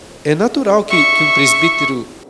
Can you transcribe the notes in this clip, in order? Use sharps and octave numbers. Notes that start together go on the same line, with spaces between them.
E5 C#6